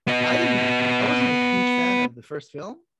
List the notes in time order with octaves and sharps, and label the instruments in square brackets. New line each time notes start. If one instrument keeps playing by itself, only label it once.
[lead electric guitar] B3 D#5